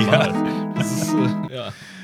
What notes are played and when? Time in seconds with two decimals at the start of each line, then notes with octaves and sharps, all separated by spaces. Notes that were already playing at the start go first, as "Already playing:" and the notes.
Already playing: G#3 G4 A4
0.13 E3
0.34 B3 D#4
0.55 G#3
0.76 G#3 E4
0.96 E3
1.08 D#4
1.17 G#3 E4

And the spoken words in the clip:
nochmal. Das ist, äh, ja.